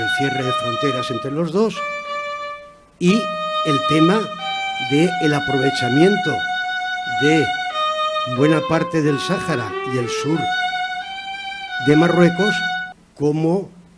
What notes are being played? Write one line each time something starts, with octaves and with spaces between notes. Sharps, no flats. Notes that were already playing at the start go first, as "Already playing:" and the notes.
Already playing: F#5
D#5
D5
D5
D#5
G5
F#5
F#5
D#5
C5
F#4
G4
A4
F#5
G5
F#5
F#5